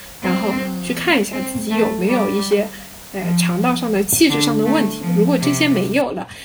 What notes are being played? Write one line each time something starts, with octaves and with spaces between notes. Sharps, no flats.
C4
C4
A3
G3
F3
D3
A3
F3
C3